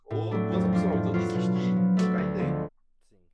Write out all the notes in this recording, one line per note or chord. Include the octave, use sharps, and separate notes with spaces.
A2
F#3 A3 D4
F2
F3 G#3 D4 F4
A2
F#3 B3 D4 F4
B2
F#3 B3
F3
A3 D4 F#4 A4
D2
D3 F3 G#3 B3